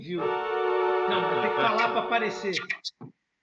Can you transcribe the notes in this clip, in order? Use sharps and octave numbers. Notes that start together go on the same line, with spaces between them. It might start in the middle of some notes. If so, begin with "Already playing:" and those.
F#4 A4 A#4 D5 F#5